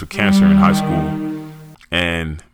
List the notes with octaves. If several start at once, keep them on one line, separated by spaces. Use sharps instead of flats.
G3
D#3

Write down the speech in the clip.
with cancer in high school. And